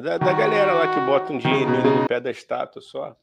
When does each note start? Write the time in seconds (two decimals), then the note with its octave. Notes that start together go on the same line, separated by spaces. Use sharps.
0.21 D#3 F#4
1.45 D#3
1.51 C#3 D#4
1.68 B2
1.84 C#3